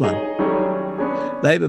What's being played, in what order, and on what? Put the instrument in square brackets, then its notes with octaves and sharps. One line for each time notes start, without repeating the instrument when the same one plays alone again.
[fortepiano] D#4 G#4 C#5 D#5
D#3 F#3 G3 A3 C#4 G#4
B3 C#4 D4 G#4